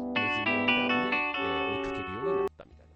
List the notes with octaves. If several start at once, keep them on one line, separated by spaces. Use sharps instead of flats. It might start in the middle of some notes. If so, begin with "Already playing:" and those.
Already playing: G2 E3 B3
D4 F#4
G2 E3 B3 E4 G4
G4 B4
F#4 A4
D4 F#4
F#3 C#4 F#4 G4 A4
F#3 C#4 G4